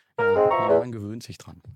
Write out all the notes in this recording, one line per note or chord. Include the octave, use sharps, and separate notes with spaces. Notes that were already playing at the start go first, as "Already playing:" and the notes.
A#4
G#2 G#3 C4
B2 F3 E5 A#5 C#6
E2